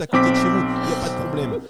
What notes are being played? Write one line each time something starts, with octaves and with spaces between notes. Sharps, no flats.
B1 C4 D6 B6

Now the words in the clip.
à côté de chez vous, il n'y a pas de problème.